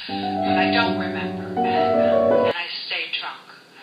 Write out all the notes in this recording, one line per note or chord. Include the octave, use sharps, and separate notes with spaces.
G2 G5
F#5
E5
G2 F#5
F#3
F#3
A#3 F#5
E5
A#3 D5
C#5
A#3 B4